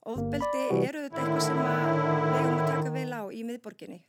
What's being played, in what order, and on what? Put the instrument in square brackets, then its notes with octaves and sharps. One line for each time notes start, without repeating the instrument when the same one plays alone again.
[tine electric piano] G1 A#3
D5 B5
C3 E3 G3 F#4
[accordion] A2 D3 E4 [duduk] D#3